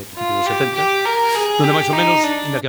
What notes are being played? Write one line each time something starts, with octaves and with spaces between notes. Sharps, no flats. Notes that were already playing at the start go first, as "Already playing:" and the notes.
F4
G4
G4
A#4
G#4
G4
D#4
D4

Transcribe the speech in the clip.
e principios dos 70, donde máis ou menos, inda que